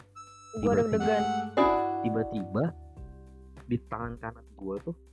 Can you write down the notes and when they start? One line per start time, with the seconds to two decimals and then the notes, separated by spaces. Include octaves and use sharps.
0.16 E6
1.00 G#3 A3 G4 F#5
1.57 D4 E4 F#4 G#4 D5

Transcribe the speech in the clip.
Gue Tiba-tiba. deg-degan. tiba-tiba di tangan kanan gue tuh